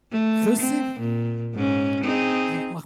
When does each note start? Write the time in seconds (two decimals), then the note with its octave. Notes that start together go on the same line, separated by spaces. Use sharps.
0.11 A3
0.60 C4
1.00 A#2
1.54 G#2 C#4
2.03 C4 D#4 G#4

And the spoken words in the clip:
Küsse, ich mache